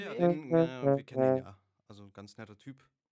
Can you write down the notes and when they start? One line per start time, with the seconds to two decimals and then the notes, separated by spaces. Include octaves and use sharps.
0.20 F3
0.52 E3
0.83 C#3
1.15 C3